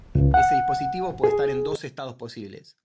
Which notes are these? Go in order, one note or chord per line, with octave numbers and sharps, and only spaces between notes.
C#2
F#5
G#4